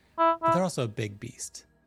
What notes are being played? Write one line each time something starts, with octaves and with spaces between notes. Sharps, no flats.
E4
E4